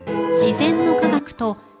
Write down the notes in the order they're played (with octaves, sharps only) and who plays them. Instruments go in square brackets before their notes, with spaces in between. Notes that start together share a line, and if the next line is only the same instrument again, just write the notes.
[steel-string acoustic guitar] E3 G#3 G#4 B4
G#2 A3 D#4
G#2 D3 G#3 E4
B3 G#4
F3 G#3 A#3 G#4 F5